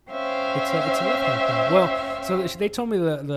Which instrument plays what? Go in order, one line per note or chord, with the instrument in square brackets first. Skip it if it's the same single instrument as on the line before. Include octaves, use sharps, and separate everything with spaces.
[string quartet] C#4 C5 E5 F5 G5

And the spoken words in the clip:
it's a it's a left hand thumb. Well, so they told me the